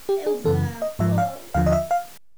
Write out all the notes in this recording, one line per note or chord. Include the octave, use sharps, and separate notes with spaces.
G4
G#4
F#2 C#3 E3 A4
D#5
G#2 F3 E5
F5
D#2 D3 F3 F5
D#5
E5
F5